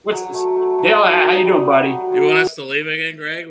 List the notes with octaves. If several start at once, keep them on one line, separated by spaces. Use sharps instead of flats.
F#3
A3
A3
F#3
D#4
D#4
G3
F#4
F#3
F#3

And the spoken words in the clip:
What's this? Dale, how you doing, buddy? You want us to leave again, Greg?